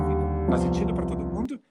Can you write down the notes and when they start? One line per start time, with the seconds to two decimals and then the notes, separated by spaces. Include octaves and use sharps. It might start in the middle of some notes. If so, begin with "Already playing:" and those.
Already playing: D#2 D3 G3
0.48 C2 C3 F3 B3